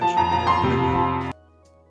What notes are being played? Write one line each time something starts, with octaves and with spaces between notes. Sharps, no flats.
F3 A5
F2 A#5
F3 A#5
F2 C6
C3
F3
F3